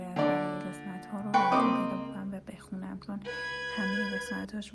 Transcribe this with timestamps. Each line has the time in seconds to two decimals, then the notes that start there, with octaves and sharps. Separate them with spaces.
0.16 D3 D5
1.34 B4 G5 C#6
1.52 A#3 C4 D#5 D6
3.24 B4 G#6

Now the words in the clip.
از بقیه قسمت ها رو براتون پیدا بکنم و بخونم. چون همه قسمتاش